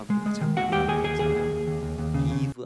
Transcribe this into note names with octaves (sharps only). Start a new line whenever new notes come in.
G#3
G#3
D#3
D#2 F#4 F#5
D#2 G4 G5
D#2 G#4 G#5
D#2 G#4 G#5
D#2 G#4 G#5
D#2
D#2
D#2
D#2
D#2
C#3
C#3